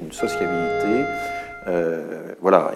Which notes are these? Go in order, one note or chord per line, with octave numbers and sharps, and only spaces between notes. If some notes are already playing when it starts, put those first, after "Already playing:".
G2 D#3 G#4 F5